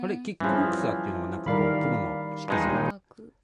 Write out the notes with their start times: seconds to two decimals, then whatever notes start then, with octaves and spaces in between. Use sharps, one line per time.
0.40 E3 F3 G3 C#4 G#4
1.46 D#3 G3 A#4 D5 F5 B5
2.48 G2 G#3 D#4
2.66 D#2 A#2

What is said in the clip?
んあれ、キックボクサーっていうのもなんかこう、プロの試験が